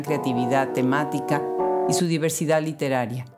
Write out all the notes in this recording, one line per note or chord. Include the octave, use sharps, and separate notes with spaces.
F3 G#3 B3
D#4 F#4 B4
B3 D#4 A#4
D#4 F#4 D5
A#3 D#4 F#4
F#3 A#3 D4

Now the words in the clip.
creatividad temática y su diversidad literaria.